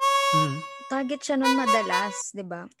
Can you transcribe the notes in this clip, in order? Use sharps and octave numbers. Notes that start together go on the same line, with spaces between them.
C#5
B4
C#5
B4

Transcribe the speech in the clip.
mm-hmm target siya nun madalas, 'di ba?